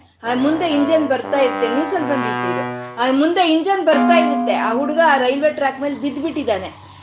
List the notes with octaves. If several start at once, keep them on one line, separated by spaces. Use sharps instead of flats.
C2
A2
G2
B2
B3 G#4 F5 C6 D6